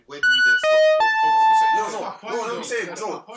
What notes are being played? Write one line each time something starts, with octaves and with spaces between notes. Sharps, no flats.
F#6
D#5
A5